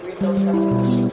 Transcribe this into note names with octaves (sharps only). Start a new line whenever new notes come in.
G3
G3
E4
B2
B3